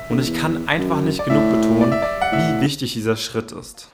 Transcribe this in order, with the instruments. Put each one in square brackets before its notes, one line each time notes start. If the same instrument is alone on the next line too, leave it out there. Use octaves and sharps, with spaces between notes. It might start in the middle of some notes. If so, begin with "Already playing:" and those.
Already playing: [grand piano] E5
[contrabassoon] D3
E2
F#2
[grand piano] D5
[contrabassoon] A2 [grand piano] E5
[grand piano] D5
E5
D5
F#5
[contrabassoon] A2 [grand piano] E5